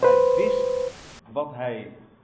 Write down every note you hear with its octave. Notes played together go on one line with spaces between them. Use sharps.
B4 C5